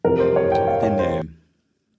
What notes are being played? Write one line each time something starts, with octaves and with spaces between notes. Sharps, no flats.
F2 C3 E3 G3 A#4
C5
C#5
G5
F5
C#5
C5